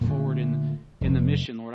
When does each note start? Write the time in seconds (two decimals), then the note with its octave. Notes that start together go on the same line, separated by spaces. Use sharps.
0.01 A#2 D3 A3
1.01 F1